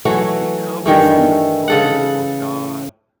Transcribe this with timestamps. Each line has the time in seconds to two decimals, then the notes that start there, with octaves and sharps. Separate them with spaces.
0.05 E3 F#3 A3
0.86 G2 D#3 E3 A3
1.68 C#3 A4 F#5